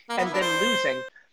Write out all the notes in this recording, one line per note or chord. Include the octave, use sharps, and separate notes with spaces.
A#3
B3
E4
D4
C5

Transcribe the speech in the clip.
and then losing